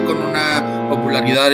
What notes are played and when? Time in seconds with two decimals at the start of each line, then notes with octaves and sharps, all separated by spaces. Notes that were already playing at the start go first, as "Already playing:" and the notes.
Already playing: A2 F3 G#3 C4 E4
0.16 C3
0.51 A#2